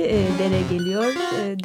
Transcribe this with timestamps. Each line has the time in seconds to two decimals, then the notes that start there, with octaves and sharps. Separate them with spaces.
0.12 C#2 G2
0.25 G3 C#4
0.52 F#2 C3
0.79 F#6
1.01 D6 G#6 B6
1.16 F4 F#4